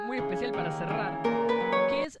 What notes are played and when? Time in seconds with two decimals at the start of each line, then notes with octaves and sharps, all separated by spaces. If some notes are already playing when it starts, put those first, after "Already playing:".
Already playing: G#4
0.17 C#3 E3
0.53 D#2
0.89 C#3 E3
1.24 A#2 A#4
1.49 B4
1.60 F#3
1.72 C#5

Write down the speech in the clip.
muy especial para cerrar, que es